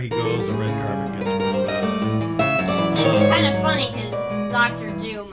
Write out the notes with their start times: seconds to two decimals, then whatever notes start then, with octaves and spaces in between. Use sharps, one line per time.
0.11 E3 A#4
0.25 A4
0.30 G3
0.40 G4
0.48 A2
0.54 G#4
0.67 C#3
0.87 G3
1.06 E2
1.21 B4
1.25 G2 A#4
1.40 G3 A#4
1.53 C5
1.64 G3 D#5
1.82 A3 D5
2.02 A2
2.21 E3
2.39 C#3 E5
2.59 F#2
2.68 D5
2.78 E3
2.97 D#3 D5
3.05 C#5
3.13 C5
3.16 G#2 C#5
3.34 G#2
3.54 F#3
3.73 A#2
3.93 A#2
4.12 B2 D5
4.30 G#3
4.50 B2
4.69 E3
4.88 G2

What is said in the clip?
he goes, a red carpet gets rolled out. And Uh, it's kind of funny because Doctor Doom